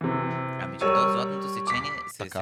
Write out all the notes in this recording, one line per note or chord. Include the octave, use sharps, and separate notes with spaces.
C3 E3
G3 A#4 C#5 E6 D#7
D6 B6